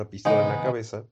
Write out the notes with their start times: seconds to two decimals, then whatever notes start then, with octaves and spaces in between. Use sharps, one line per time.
0.25 C#3 E3 G#3 B3 D#4
0.43 B2